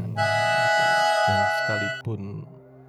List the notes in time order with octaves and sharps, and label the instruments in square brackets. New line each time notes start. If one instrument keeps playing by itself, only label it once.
[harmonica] D#5 F#5 G#5 [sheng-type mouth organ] E5 F#6